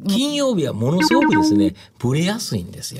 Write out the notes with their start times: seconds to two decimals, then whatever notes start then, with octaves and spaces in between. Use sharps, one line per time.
1.00 D#4
1.11 E4
1.22 D#4
1.32 D#4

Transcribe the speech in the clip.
金曜日はものすごくですね、ブレやすいんですよ。